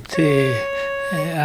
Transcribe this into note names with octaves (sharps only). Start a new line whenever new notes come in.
C#5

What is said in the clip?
till eh,